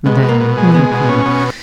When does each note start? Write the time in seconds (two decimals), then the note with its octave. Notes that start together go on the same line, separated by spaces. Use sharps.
0.05 B2 G#3
0.22 B2
0.29 A#3
0.41 B2
0.57 G#3
0.74 G#3 B3
0.91 B2
1.09 C#4
1.25 B2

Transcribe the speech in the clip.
네, 음. 그렇군요.